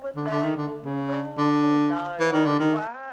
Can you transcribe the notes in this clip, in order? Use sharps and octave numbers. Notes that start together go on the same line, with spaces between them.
D3
D3
D#3
D3
C#3
D3
E3
D#3
D3
D#3